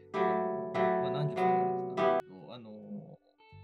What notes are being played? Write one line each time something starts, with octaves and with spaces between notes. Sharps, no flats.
F#3 A3 E4 G4
F#3 A3 E4 G4
C3 F#3 B3
E3 B3 E4 G4